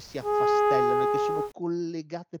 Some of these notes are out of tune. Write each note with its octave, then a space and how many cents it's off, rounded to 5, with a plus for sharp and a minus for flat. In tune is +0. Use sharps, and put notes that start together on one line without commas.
G#4 +5